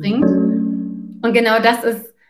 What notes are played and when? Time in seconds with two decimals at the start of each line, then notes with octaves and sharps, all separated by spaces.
0.22 F#3 A3 C#4 D4